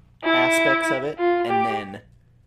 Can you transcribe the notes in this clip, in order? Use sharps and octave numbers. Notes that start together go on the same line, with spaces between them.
E4
F4
G4